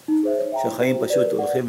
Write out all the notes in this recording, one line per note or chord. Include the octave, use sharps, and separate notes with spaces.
D#4
G#4 C5 E5
C#5
E5 G5 A#5
E4
G4 C5
F#4
B4 D5
A#4
D5 F#5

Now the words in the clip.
שהחיים פשוט הולכים